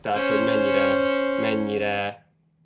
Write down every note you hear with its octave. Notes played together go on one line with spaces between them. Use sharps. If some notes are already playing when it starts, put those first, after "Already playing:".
C#4 C5